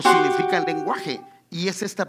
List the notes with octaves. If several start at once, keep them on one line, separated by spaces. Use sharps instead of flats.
F#4 G4 F#5 C6